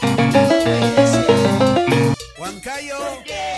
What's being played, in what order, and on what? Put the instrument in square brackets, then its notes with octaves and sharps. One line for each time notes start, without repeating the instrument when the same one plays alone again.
[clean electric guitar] G#2 C3 [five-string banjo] A#3
[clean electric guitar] A#2 C#3 [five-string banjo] A#3
[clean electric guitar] G#2 C3 [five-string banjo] C#4
[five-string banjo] E4
[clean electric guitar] A#2 [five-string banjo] A#3
[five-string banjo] A#3
[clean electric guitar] A#2 [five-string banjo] C#4
[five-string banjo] E4
[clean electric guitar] G#2 C3 [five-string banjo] A#4
[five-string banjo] G3
C4
F4
[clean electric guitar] C3
[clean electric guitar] A#2 C#3 [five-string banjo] A#4